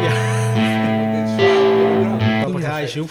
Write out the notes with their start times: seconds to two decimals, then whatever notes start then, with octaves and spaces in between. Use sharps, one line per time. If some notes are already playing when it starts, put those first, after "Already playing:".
Already playing: A#2 A4
0.55 A2
1.39 G4
2.20 A2